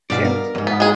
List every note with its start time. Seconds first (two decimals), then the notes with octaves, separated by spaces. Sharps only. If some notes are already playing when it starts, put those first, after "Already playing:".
0.10 G2 B2 F#4 D5 F5
0.25 A#4
0.55 E2 G#2
0.67 B3
0.80 G#3 G#4